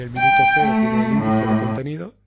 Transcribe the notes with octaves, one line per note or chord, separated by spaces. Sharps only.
G5
A3
A2